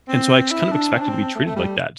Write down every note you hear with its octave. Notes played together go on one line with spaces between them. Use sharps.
C4
E4
D4
C4
D4
C4
A3
A3
G3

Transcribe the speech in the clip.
And so i kind of expected to be treated like that.